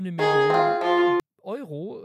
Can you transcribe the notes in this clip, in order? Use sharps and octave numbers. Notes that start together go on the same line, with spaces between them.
D#3 G#4
C4 F4
F3 F4